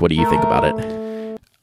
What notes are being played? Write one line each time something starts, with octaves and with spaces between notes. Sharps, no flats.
A3 A#4